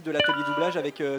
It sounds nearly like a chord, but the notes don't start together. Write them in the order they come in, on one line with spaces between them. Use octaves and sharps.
D5 F#6 B5 F6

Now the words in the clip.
de l'atelier doublage avec euh,